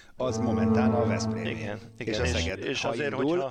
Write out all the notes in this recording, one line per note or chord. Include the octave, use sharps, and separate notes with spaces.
F#2 A2 A3 A#3
E2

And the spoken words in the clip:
az momentán a Veszprém. Igen, igen, és a Szeged, és, és ha azért, indul, hogyha...